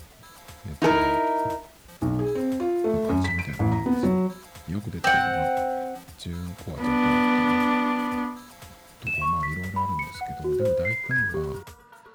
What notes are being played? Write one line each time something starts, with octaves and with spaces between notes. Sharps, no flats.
D#4 E4 A4 A#4
B1
G#4
C4
F4
A3
F#2
B6
D7
A1
A#5
B3
F#3
C4 F#5
B3 D4
E7
C#6
B6
B5
C#7
F#5
F#4
C5
C7
G#6
G4